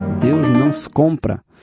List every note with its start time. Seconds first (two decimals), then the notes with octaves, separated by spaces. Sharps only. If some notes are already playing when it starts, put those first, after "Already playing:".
Already playing: F#2 D#3 G3 A#3
0.22 D#4
0.33 D#4
0.43 D4
0.54 D4
0.65 D#4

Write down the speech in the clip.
Deus não se compra.